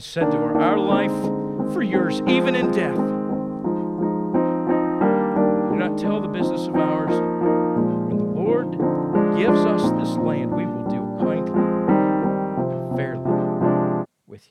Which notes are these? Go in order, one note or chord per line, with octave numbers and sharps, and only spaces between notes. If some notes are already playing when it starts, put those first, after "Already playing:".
D#3 A#3 D4
D#3 A#3 D4
D3 G#3 C4 D#4
D3 G#3 C4 D#4
D#3 G#3 C4
D#3 G#3 C4
F3 G#3 C4
F3 G#3 C4
D#3 G#3 C4
D#3 G#3 C4
F3 G#3 D#4
F3 G#3 D#4
F3 C4 D#4
F3 C4 D#4
D#3 G3 A#3 D4
D#3 G3 A#3 D4
D#3 G#3 D4
D#3 G#3 D4
F3 C4 D#4
F3 C4 D#4
F3 A#3 D#4
F3 A#3 D#4
A#2 F3 G#3
A#2 F3 G#3
D3 F3 C4 D#4
D3 F3 C4 D#4
F3 G#3 D4
F3 G#3 D4
A#2 F3 C4 D#4
A#2 F3 C4 D#4
A#2 G3 D4
A#2 G3 D4
F3 G#3 C4
F3 G#3 C4
D#3 G3 C4 D#4
D#3 G3 C4 D#4
C3 F3 C4
C3 F3 C4
C3 F3 G#3 D4
C3 F3 G#3 D4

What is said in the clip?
said to her, Our life for yours, even in death. If you do not tell the business of ours, when the Lord gives us this land, we will deal kindly and fairly with